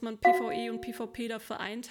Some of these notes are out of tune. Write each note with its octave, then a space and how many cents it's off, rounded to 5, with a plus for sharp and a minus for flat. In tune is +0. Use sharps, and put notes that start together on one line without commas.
F#4 +0 F5 +20